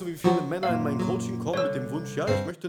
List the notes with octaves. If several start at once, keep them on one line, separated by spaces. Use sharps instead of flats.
F3 F#3 F#4
F#2 A#2 F5
F#3
C2 D3 C#5 E6
G2 C4 C7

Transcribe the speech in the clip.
du, wie viele Männer in mein Coaching kommen mit dem Wunsch, ja, ich möchte